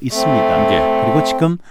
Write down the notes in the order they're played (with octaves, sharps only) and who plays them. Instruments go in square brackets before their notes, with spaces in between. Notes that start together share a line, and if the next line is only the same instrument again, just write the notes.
[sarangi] A3 [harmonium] C4